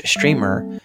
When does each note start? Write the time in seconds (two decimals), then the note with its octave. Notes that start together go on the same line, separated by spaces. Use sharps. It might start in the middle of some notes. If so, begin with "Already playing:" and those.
0.16 G3
0.21 A4
0.27 C4
0.33 A#3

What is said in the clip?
a streamer